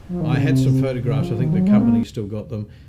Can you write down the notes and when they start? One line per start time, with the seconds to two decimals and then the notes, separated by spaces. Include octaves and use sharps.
0.08 F3
0.21 D#3
0.33 C#3
0.46 C3
0.64 C3
1.02 C#3
1.20 F3
1.39 D#3
1.53 F#3
1.67 G#3
1.77 C4
1.80 A#3